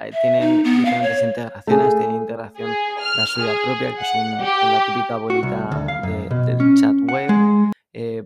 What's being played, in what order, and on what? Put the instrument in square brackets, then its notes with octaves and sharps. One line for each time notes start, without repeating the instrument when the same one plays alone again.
[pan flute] E5
D#4
B3
F5
C#5
[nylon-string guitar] A3 G#4
[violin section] G#4
F6
G#4
F#5
G4
[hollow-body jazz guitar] F#4
C2
D2
F5
F#2
B2
C#4
F#5
G#3